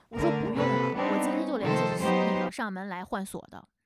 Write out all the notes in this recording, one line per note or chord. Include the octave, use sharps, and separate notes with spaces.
D3 A3 A#4
C3 A#3 A4 B4
G3 B3 C4 D4 D#4
C#4
C3 D#3 F3 A4 C5
F#3 B3 D#4 G4 C5